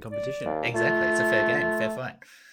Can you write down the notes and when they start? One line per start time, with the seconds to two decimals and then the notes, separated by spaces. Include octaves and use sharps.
0.11 D5
0.45 D#2
0.75 A3 F4
1.62 A3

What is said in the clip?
competition. Exactly, it's a fair game, fair fight.